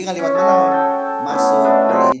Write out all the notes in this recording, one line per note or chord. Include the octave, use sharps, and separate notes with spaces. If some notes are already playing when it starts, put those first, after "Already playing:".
C#4
F#4 G#4 A4
A4 G5
A3 B3 C#4 E4
B3 D4 A4 D#5
A#2 F#3 C4 D#5